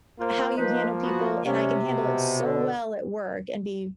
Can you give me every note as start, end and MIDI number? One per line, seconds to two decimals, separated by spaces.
0.19 0.55 58
0.19 0.55 65
0.19 0.55 72
0.57 1.44 53
0.57 1.44 58
0.57 0.86 63
0.57 0.86 71
0.57 0.86 72
1.03 1.28 59
1.03 1.28 66
1.45 2.42 48
1.45 1.76 55
1.45 1.76 61
1.81 2.71 47
2.44 2.69 50